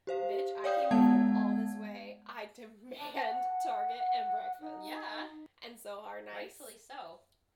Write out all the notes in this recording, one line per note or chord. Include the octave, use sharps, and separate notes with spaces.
G4 C5 F5
C#5 D5 F5 G5 D#6 G6
G#3 B3 F#5 A5 G#6
A5
F#5
D#4